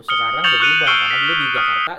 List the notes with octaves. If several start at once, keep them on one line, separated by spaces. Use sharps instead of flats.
D#6 F6 C#7 G7
C#6 G6 A6 C#7 F7 F#7
C#6 F6 F#6 C#7 D#7 F7
C#6 E6 F6 C7 D7 G7
B6
D#6 F6